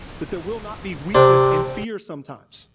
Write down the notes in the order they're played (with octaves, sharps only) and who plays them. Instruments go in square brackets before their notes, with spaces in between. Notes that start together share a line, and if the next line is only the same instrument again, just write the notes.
[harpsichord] C3 D4